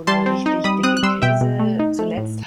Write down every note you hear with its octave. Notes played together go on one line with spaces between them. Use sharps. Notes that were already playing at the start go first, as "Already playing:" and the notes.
G3 A5 C6
C4
D#4
G3 B5 D#6
C4 D#6 F#6
F#6
G3 C6 E6
B2 E5 G5
B2
A3
D#4
A3
A2